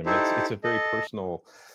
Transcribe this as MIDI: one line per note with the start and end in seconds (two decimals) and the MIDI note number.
0.06 0.46 63
0.06 0.46 64
0.06 0.46 67
0.06 0.46 69
0.06 0.46 72
0.64 1.03 69
0.64 1.03 75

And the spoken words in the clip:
I mean, it's it's a very personal